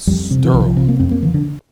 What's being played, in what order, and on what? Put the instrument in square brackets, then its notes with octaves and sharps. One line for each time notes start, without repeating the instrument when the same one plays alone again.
[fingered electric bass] F2 G3
C3
E3
C2 F3
E3
F3
C3
A#3
F2 C4
A#3
D3 E3
D3